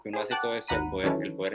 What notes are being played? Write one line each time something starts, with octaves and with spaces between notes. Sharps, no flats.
G#4 C5
F#5 G5 A5 D6 F#6
G#1 D#2 F#5 A#5 B5 D#7
D#3 E3 F#3 C#4 A4 B4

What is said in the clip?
que uno hace todo esto, el poder, el poder